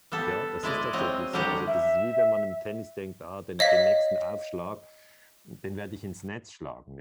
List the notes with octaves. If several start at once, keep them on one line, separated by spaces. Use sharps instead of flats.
G3 B3 A4
G#3 E4 D5 D#5
F#3 C4 D#5
D3 G3 G#3 G4 F#5 A#5
E5
C#5 D#5 F5 B6